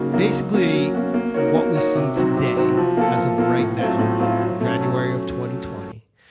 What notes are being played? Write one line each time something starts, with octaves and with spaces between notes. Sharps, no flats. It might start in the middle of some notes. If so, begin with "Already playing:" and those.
Already playing: C#3 F#3 A#3 D#4 F#4
F#3 A#3 D#4 F#4
F#3
A#3 C#4 F#4
F#3
A#3 C#4 F#4
A#3
D#4 F#4 A#4 C#5
A#3
D#4 F#4 A#4 C#5
C3
D#3 F#3 C4 F#4
C3
D#3 F#3 C4 F#4
F3
A#3 F4 A4
F3
A#3 F4 A4
A2
F#3 A3 C4 F4
A2
F#3 A3 C4 F4
F#3
A3 C#4
F#3